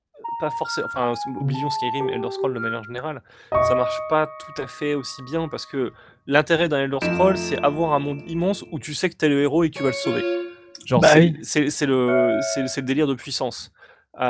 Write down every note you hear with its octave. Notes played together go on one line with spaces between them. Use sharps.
A#5
F6
G#5
C#3
A5
G4
F6
D#5 C#6
F2 A3 D#4 F4 D7 E7
C#5
F4
C#5 E5 F6 F#6 C#7